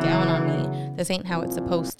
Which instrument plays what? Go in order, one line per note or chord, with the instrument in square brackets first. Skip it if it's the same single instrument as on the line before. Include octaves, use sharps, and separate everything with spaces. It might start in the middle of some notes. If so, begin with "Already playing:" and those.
Already playing: [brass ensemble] C#3 F#3 B3 [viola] E3
[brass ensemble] C2 A#2 F3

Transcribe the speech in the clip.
down on me. This ain't how it's supposed